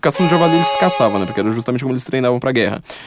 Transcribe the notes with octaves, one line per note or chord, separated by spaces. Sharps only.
G#4 C#5